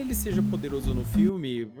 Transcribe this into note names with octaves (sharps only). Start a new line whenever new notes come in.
C#2
C3 G#3
D2
G#1 F3
A1
F#3 G#3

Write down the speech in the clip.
ele seja poderoso no filme,